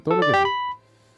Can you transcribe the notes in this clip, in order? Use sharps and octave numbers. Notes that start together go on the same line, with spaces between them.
A4
D5
G4
B5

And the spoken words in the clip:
todo lo que sé.